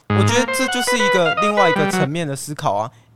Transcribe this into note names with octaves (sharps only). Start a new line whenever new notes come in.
G#2
A#3
C5
F#5
B4
B4
F5
D#5
B4
G3
F#3